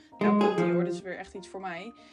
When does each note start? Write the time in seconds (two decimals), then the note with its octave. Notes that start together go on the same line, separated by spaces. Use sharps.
0.21 G#3
0.41 G#4
0.58 F3